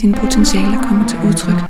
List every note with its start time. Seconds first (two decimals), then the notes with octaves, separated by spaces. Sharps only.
0.13 C4
0.35 D4
0.56 C4
0.78 A#3
1.00 E3
1.43 F3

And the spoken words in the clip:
dine potentialer kommer til udtryk.